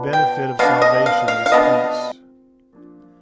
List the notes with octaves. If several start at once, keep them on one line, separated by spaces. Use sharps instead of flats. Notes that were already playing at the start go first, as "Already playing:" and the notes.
Already playing: B2 B3 D4
G5
B2 B3 D4 F5
D#5
F5
F5
F5
B2 B3 D4 D#5